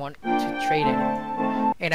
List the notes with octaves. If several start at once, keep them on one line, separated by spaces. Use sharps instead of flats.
F3 A#3 D4 G5
G5
D3 A3 C4 A5
D#3 A3 C4 A5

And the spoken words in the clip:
want to trade anymore. And